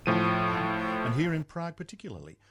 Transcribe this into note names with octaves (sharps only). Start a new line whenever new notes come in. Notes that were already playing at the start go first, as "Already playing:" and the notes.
A2 F3 D#7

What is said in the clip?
Why? How? And here in Prague particularly.